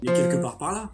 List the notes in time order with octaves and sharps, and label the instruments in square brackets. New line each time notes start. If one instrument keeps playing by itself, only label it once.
[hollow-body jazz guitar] F3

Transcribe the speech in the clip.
Il est quelque part par là.